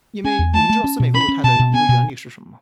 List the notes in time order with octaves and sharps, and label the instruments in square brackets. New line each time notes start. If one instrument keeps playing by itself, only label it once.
[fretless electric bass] C#4 [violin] G#5
[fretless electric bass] E2
[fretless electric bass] A3 [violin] A5
[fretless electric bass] A3
C#4
B2
[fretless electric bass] C#4 [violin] B5
[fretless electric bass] C#4
[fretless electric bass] B2 [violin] A5
[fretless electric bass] B2
[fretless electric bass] B3 [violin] G#5
[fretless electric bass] B2